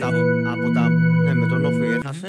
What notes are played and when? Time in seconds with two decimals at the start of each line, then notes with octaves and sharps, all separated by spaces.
0.01 A#2 E3 B4 F#6 C#7